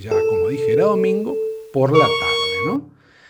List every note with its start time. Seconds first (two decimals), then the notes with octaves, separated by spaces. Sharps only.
0.11 A4
1.95 A#4 C#6